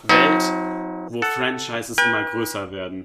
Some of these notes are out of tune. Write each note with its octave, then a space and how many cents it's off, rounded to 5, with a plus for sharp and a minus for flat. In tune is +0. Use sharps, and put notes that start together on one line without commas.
F#3 -30 C4 +0 D#4 +40
A4 +0 F#5 +0
B4 -45 G5 +45